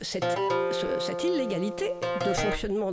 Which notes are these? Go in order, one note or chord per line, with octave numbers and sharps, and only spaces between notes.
F3
G3
F3
F3
F3
D#3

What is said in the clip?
cette cette illégalité de fonctionnement